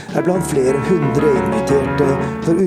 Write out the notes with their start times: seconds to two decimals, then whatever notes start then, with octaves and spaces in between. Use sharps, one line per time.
0.18 E4
0.35 D2
0.52 D3
0.68 A3
0.85 A3
1.02 C#2
1.19 C#3
1.36 F#3
1.52 C#4
1.69 E2
1.85 C#3
2.03 F#3
2.19 A3